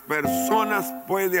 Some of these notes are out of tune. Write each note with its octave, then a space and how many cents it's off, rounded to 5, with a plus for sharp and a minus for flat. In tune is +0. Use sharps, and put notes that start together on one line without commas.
C4 -15 F5 -30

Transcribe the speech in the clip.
personas pueden